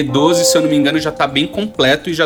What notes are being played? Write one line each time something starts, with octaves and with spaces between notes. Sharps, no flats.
A#2 F3 C4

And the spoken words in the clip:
E12, se eu não me engano, já tá bem completo e já